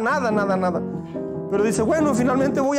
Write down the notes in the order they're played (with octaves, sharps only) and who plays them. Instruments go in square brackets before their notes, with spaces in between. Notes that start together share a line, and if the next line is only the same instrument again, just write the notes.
[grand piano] F#2
C#3 F#3 A#3
F#2
C#3 F#3 A#3
E3
G3 C4 D#4
E3
G3 C4 D#4
E2
C3 F3 G#3
E2
C3 F3 G#3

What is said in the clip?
nada, nada, nada. Pero dice, bueno, finalmente voy